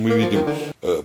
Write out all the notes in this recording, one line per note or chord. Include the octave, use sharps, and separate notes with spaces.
A#3
F3
D#3
D3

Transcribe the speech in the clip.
мы видим э,